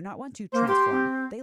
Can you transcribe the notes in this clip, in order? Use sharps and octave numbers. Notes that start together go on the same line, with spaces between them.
A#3 C5
G4 C6
C4